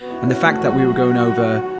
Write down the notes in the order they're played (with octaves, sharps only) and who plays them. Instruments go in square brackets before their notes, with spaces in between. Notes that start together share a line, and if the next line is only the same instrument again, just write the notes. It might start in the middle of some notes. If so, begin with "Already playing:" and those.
Already playing: [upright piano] B3 [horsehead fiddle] F#4
[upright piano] E4
C#4
A3
F#3